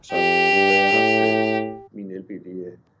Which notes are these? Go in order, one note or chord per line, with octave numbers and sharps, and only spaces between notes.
F2 G4
G2
A2